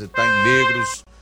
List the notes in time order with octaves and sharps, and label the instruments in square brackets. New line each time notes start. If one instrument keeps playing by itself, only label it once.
[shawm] C5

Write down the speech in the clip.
Está em Negros,